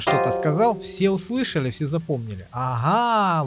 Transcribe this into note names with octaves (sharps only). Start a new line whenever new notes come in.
F#3 F4 G4 C5 D#5